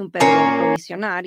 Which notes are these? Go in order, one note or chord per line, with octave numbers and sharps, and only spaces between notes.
A#2 A#3 C#4